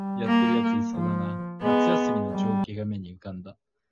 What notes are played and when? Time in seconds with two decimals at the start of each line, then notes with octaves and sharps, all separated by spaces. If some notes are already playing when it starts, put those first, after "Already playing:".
Already playing: G3
0.27 A#3
0.95 F3
1.62 G#3 B3
2.30 G3